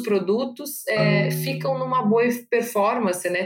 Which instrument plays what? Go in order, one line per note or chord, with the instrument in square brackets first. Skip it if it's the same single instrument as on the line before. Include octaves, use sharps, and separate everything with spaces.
[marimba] D#3 B3 F#4 C#5 D#5